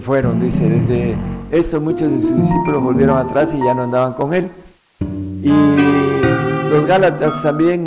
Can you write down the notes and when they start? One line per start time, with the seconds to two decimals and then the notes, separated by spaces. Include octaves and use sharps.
0.22 B2 F3 A3
0.53 D#3 F#3 B3 C#4
0.76 F1 A#2 C#3
0.91 F#1 D2 A2 F#3
1.10 F#1
1.90 F4
2.07 D#4
2.23 E4
2.37 F3
2.51 A#5
2.65 D7
2.78 C4
2.94 D#2
3.08 A5
3.23 G4
3.40 E4
3.61 A#5
5.01 F#2 F#3 D4
5.47 G#3
5.78 C#4 F#4 G4 A4
6.23 A#2 D3 D#3 C#4 E4 C5
7.24 B3 D#6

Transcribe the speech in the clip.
fueron, dice, desde esto muchos de sus discípulos volvieron atrás y ya no andaban con él. Y los Gálatas también,